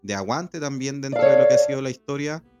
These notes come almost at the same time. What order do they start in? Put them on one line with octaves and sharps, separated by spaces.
D5 F5 A4 C#5